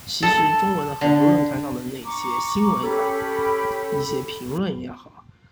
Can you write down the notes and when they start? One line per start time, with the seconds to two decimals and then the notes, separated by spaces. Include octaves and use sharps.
0.23 A4
1.01 D3
2.04 A#5 C#6 D6
2.83 C#4 G4 A4 B5